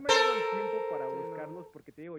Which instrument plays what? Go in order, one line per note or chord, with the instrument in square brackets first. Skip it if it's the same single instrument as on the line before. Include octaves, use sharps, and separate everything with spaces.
[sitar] A4 A#4 C5